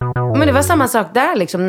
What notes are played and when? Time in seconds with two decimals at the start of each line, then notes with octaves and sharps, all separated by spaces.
0.01 B2
0.16 B2
0.30 A2
0.43 F#2
0.78 A2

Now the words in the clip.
men det var samma sak där liksom.